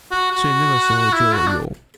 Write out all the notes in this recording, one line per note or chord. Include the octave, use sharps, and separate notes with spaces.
F#4
F#4
E4
F#4
D4